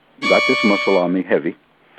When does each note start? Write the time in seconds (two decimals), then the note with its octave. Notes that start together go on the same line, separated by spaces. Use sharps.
0.22 D5 C#6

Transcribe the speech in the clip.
got this muscle on me heavy.